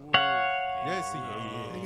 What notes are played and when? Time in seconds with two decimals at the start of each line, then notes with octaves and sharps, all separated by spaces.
0.14 C#5 F5 F#5